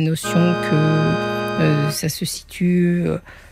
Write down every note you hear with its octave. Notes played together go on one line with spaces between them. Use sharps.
A#2 G#3 D#6 G6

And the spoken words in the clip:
notion que euh, ça se situe